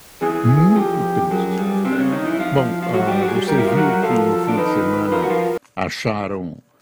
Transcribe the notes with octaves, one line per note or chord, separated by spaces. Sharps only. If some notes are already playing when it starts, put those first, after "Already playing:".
E2 E3 G#4
F2 F3 G4
F#2 F#3 G#4
G2 G3
C3 C4
D4
C#3 C#4
D#3 D#4
E3 E4
F3 F4
F4
F#3 F#4
G3 G4
F#3 F#4
G#4
G3 G4
G3 G4 A#4
E4
F4
F#3 F#4
F3 F4 A4
D4
D#3 D#4 B4
F3 F4 A#4
F#4
F3 F4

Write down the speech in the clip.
Muito triste. Bom, uh, você viu que no fim de semana acharam